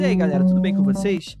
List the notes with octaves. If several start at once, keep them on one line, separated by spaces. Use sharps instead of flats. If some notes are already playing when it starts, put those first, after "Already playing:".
Already playing: F#3
F#3
G3
G3